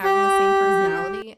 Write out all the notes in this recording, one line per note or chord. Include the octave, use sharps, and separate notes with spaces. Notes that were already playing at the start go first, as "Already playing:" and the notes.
G4